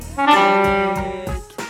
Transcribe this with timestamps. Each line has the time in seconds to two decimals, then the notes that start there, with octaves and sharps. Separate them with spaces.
0.18 C#4
0.27 D4
0.36 G3